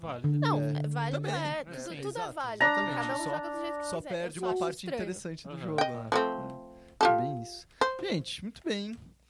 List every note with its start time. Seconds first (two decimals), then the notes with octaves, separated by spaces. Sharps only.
0.24 D3
2.60 D4 A#5
4.40 F#4
5.78 D#5 G5
6.12 F3 A3 C4
7.01 F4 G4 A4
7.81 C5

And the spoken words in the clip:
válida. Não, É. é válido Também, é, é, tudo, tudo é exato, válido. exatamente. Cada um Só- joga do jeito que Só quiser. perde só uma acho parte estranho. interessante do Aham, jogo, claro. né? É. É bem isso. Gente, muito bem.